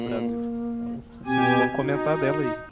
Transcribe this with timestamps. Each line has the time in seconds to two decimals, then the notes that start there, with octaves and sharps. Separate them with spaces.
0.13 A#3
1.26 B2 C4 G4 G#5
1.78 D#4 F#4